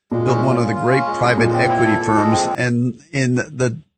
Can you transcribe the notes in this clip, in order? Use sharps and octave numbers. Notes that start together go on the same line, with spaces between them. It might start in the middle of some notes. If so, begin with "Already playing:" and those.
A#2 G#3
C#4
F4
F4
F4
C#4
G#3
G#3
A#2 G#3
C4
E4
A4
A4
G#3
C4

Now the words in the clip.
built one of the great private equity firms and in the